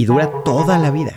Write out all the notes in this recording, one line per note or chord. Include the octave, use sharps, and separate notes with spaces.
E3
D3
C#3
C#3
C#3
E3
C#3